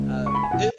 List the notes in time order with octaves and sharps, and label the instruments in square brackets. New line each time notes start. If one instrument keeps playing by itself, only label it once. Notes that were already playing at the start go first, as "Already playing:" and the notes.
Already playing: [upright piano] C#2 C#3 G#3
C#6
B5
G#5
B2 F#3 F#5